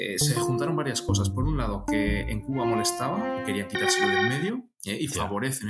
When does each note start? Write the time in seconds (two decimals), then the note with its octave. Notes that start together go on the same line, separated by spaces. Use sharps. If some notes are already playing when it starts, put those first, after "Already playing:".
0.21 D3
0.36 F4
1.09 G2
1.43 F#1
1.88 D4
2.07 A#1
2.56 F4
3.14 C4
3.75 F#4 G5 A#6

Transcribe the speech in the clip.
se juntaron varias cosas. Por un lado, que en Cuba molestaba y querían quitárselo de en medio, y favorecen